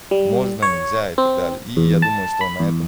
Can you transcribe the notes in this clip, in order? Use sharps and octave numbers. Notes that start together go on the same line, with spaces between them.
G3
C#5
C4
E2
A5
B5
E2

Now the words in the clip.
Можно, нельзя и так далее. И я думаю, что на этом